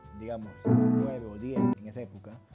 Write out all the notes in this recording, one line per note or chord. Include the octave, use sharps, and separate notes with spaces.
B1 B2 A3
B2 G3